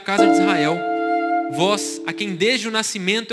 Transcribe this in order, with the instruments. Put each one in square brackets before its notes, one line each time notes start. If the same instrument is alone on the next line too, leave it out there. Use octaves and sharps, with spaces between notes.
[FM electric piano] D4 E4 A4 [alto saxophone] F5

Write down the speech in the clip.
casa de Israel. Vós, a quem desde o nascimento